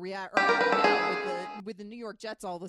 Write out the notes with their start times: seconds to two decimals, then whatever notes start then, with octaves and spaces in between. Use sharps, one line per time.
0.37 G4
0.49 A#4
0.61 B4
0.72 A4
0.84 G#4